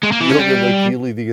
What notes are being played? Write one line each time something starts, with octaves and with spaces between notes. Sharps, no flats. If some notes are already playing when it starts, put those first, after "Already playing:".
G#3
A#3
E3
C#4
G3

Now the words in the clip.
E eu bebo aquilo e digo